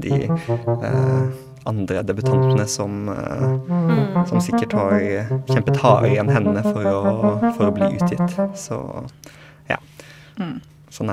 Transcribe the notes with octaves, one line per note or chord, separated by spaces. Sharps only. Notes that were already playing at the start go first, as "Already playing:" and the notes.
C#3
E3
A#2
A#2
C3
C3
C3
F3
E3
C#3
F3
F3
A#3
G#3
G#3
C3
C3
C#3
C3
A#2
C3
C#3
G#3
G#3
G3
G3
G#3
A#3
G#3
G3
F3
F3
G3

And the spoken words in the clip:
de eh, andre debutantene som, eh, Mm. som sikkert har kjempet hardere enn henne for å, for å bli utgitt. Så ja. Mm. Sånn